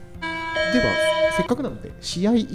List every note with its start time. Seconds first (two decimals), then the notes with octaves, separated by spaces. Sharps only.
0.22 E4
0.56 D#5